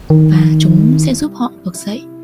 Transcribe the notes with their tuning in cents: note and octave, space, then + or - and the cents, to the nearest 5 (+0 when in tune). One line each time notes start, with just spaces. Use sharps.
D#3 +5